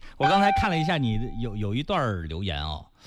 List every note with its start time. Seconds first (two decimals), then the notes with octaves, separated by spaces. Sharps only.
0.23 G5 F#6